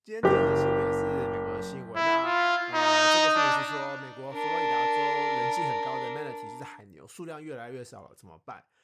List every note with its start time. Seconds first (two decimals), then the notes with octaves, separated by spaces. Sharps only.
0.23 F#1 G4
1.96 E4
2.25 F4
2.74 D#4
3.36 D4
4.31 D4 A#4